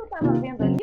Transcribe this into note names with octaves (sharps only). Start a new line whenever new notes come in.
C3 D#3 A#3 F4
C#3 F#3 C4